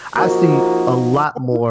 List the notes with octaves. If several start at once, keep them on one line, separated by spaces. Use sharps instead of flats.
F3 A#3 D#4 F#4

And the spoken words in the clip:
I see a lot more.